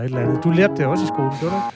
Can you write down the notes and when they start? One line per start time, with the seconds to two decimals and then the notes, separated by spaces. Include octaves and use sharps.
0.13 G#3 E4
0.24 D#3
0.35 E3
0.46 D#3 E4
0.57 C#3
0.69 C#3
0.80 A#2
0.91 G#2
1.02 A#2
1.14 D#4
1.47 A#2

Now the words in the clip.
et eller andet. Du lærte det også i skolen, gjorde du ikke?